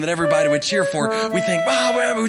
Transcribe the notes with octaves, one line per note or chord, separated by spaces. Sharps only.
D5
C#5
A3
E5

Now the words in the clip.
that everybody would cheer for, we think, ah, wow, oh, we